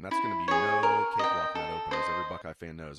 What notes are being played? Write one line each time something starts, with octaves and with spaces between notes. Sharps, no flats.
E4
G#4 C#5
A#4
D#5 G5
A4
C5 D#5